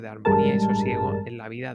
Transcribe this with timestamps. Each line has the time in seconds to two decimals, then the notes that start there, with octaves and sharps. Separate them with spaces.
0.25 A1 G2 G3 G#3 A#4 A5